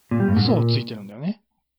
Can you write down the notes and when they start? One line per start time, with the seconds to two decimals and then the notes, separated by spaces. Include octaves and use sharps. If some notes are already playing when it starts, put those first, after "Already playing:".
0.11 A#2
0.20 G3
0.28 G2
0.36 G#2
0.45 A#2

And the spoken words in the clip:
嘘をついてるんだよね。